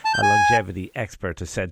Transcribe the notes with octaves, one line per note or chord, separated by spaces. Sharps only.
A5
G6
G#5